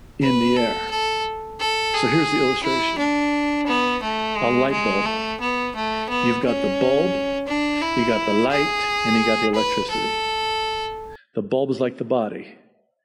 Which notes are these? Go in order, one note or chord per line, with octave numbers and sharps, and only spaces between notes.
B4
A4
A4
A4
G#4
E4
D4
B3
A3
G#3
G#3
A3
B3
A3
B3
C#4
D4
E4
G#4
B4
A4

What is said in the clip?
in the air. So here's the illustration a light bulb. You've got the bulb, you got the light, and you got the electricity. The bulb is like the body.